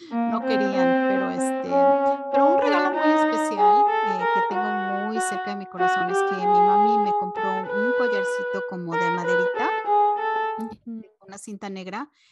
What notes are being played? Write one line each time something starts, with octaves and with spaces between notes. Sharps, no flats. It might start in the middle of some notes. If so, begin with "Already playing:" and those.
A#3
C4
C4
C4
C#4
C#4
D4
D#4
G#4
A4
A#4
F#4
F#4
F#4
G4
G#4
A4
B4
A#4
B4
A4
G#4
A4